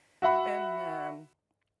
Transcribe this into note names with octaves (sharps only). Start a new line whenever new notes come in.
F#4 E5 F#5 B5